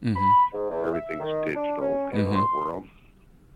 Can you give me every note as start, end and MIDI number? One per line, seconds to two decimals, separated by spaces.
0.16 0.44 83
0.53 0.69 44
0.70 0.91 40
0.93 1.18 76
1.20 1.44 51
1.55 1.75 62
1.80 2.06 61
2.12 2.33 47
2.35 2.68 84